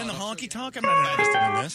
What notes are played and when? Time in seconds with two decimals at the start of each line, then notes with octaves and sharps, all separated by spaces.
0.84 C#5
1.19 G#4
1.34 G5
1.47 G4